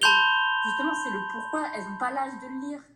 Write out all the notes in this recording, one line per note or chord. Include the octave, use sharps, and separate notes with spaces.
A5 B5 C6 G6 F7 G7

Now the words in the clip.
Et justement, c'est le pourquoi elles n'ont pas l'âge de le lire.